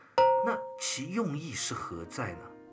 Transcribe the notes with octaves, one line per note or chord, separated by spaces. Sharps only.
C5 A#5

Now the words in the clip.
那其用意是何在呢？